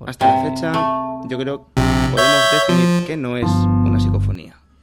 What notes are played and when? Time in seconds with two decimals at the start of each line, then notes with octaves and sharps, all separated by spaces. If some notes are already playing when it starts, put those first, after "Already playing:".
0.21 C3
0.74 A3
1.77 A#1 C3
2.17 C#5 E5 G6
2.69 F3
3.42 G1 F3 B3